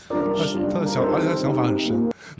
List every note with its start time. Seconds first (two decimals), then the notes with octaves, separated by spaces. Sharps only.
0.10 G3 D4 F4 A#4 D5
0.54 G3 D4 F4
0.86 A#4
0.98 C4 D#4 G4 A4 C5
1.42 C4 D#4 G4
1.86 A#3 F4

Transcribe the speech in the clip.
他是他的想，而且他想法很深，